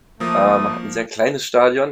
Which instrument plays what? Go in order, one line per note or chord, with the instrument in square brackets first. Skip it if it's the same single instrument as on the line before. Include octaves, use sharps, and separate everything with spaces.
[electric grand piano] F3 A#3 [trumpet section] A3 D#6